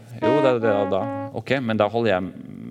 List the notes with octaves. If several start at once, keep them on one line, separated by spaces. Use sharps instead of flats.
D#4
C#4
C#4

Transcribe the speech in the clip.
Jo, det er det da. Ok, men da holder jeg